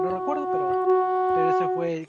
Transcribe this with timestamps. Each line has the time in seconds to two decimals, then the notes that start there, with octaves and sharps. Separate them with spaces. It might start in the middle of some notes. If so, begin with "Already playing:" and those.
Already playing: F#4
0.87 F#4